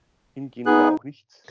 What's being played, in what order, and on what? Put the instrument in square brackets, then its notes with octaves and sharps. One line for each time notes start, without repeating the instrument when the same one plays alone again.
[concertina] B3 G#4 F#6 [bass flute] D#4